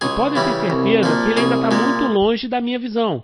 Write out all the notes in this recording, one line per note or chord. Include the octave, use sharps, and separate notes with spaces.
C#2 G#4
C#3 E3 G3
C2
A#2 F3
C2 G#4
A#2 G#3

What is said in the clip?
E podem ter certeza que ele ainda está muito longe da minha visão visão.